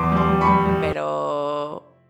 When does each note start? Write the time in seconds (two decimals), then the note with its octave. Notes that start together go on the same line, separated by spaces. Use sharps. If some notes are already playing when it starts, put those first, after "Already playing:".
Already playing: E2 C6 D6
0.12 G3
0.17 C6 D6
0.29 G3
0.41 B5 C#6
0.47 G3
0.66 G3